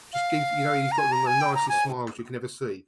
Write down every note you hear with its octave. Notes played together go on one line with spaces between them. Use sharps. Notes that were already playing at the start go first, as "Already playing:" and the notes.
F5
A#5
G#5
A#5
G#5
G5
A#5
G#5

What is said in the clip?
Just gives, you know, he's got one of the nicest smiles you can ever see.